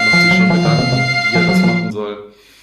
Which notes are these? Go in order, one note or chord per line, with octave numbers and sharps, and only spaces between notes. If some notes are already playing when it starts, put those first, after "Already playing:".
Already playing: F5
F3
F#3
F3 F5
D#3
C3
C3
F3
F#3
F3